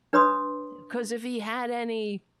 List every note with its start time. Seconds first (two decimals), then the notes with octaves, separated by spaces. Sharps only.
0.13 D4 B4 C#5 B5 C6 D#6